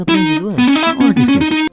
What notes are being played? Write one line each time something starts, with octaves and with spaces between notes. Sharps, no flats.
E4
D#4
B3
C#4
D#4
E4
C#4
B3
C#4
D#4
D#4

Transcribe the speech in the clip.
aprendido antes. Ah, Olha que simples.